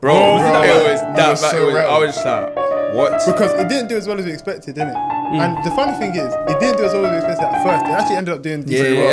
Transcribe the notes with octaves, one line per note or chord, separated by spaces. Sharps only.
G#5
A5
G#5
G5
F#5
E5
D#5
F5
E5
D#5
D5
C#5
D#5
D5
D#5
E5
D#5
D5
F5
F#5
G#5
A5
G#5
A5
A5
G#5
F#5
F5
D#5
D#5
C#5
C#5
D#5
E5
E5
G#5
G5
A5
A5
G#5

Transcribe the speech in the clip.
bro, Bro, bro, it was that. were bad. so It was- I was just like, what? Because it didn't do as well as we expected, didn't it? Mm. And the funny thing is, it didn't do as well as we expected at first. It actually ended up doing Yeah, very yeah, well.